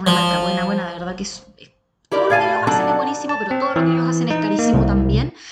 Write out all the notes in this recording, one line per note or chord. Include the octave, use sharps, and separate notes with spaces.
F3
E4 G4 A#4 D5
A2 F5 G#5 A5
F#3 D4 D#4 A4 D5 A5
A5
C4
E3
D#4
A#3
C2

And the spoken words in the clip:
una marca buena, buena, de verdad que todo lo que ellos hacen es buenísimo, pero todo lo que ellos hacen es carísimo también.